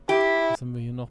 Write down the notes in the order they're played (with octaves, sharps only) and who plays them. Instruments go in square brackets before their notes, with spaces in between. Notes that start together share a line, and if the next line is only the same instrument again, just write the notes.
[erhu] E4 [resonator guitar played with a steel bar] G4